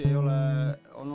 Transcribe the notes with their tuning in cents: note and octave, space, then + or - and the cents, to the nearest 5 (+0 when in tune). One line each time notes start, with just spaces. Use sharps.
D3 -35